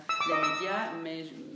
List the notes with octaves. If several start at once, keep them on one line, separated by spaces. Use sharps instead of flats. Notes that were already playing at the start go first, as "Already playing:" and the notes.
E6
D6
D#5
E6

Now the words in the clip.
les médias, mais